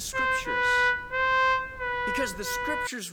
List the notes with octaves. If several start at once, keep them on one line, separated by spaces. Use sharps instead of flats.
C5
B4
C5
B4
B4